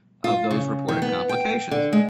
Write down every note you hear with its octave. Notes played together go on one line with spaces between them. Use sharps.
F4
C#3
D#3
B3
G5
D3
G#3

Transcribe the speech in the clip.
of those reported complications.